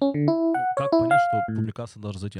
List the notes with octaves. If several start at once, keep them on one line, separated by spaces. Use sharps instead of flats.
C#4
D3
E4
F#5
C#5
E4
F5
A2